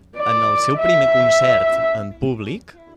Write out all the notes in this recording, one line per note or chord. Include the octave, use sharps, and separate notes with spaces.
D5
E5